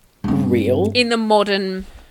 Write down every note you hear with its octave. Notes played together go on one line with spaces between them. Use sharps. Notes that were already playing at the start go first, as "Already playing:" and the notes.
G2 C4